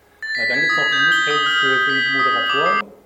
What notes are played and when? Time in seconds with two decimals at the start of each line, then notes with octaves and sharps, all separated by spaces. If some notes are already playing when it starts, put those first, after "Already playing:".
0.23 A6
0.35 B6
0.54 G#6
0.69 D#6
0.92 G6
1.12 G7
1.31 D#6
1.46 F6
1.90 B6
2.19 D#6
2.50 D6
2.66 C7